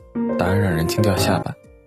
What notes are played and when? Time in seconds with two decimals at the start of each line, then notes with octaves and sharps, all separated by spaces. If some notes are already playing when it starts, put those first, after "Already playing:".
0.15 A#3
0.29 C5
0.46 A#4
0.70 F4
0.85 F4
0.98 C5
1.17 A1